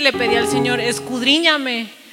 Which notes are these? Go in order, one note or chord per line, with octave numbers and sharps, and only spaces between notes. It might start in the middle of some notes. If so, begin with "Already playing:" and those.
F#2 G4
F#2 G#4
G4
C#3 G#4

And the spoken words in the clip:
le pedía al Señor, escudriñame,